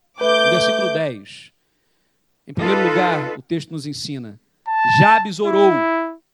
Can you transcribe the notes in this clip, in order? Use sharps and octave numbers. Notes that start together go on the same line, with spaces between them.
A3 B4 D6 G6
D#4 F4 A4 B4
A5
E4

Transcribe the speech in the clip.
versículo 10. Em primeiro lugar, o texto nos ensina: Jabes orou